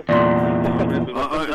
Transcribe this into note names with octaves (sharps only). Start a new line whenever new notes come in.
E2 A#2 D5 C6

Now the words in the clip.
es todo. Hombre, pues, O-